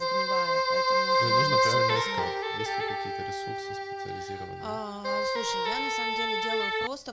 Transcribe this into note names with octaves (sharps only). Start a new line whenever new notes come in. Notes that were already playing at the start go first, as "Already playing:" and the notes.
Already playing: C5
A4
A#4
G4
A4
A4
G4
A4
G4
C5
A#4
A4